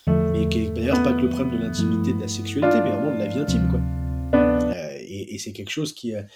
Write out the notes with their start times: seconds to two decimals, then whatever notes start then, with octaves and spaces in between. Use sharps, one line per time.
0.07 E2 D3 F3 A3
0.92 B3
1.78 G2 F3 A3 E4
2.62 D4 F4
3.48 D2 C3 F3 C4
4.33 B3 D4